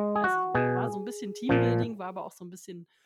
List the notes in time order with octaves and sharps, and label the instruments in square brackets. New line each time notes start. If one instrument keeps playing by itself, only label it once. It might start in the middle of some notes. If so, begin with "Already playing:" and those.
Already playing: [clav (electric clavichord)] G#3
G#4
F#4
B2 G#4
A#2 F3